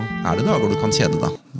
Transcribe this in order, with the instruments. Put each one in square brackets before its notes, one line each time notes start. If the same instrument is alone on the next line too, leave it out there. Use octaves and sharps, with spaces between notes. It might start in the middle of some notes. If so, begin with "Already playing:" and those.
Already playing: [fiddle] G4
[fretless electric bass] F3 A3
[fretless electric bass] E3 G3 [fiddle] A4
[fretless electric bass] D3 F3
[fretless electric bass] E3 [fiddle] A4
[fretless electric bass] F3
C#3 E3